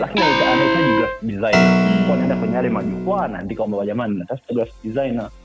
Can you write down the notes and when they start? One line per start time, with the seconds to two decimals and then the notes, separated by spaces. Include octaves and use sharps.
0.18 E4 C5 A#5
1.53 B1 F#3 F#4 A#4 E5